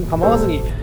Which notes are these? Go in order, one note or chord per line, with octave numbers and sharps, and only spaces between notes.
A#2 G3 A#3 A4 C5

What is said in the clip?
わずに、